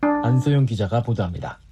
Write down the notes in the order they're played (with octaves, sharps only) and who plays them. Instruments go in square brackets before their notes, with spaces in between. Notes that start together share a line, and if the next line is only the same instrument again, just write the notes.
[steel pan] D4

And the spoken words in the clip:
안소영 기자가 보도합니다.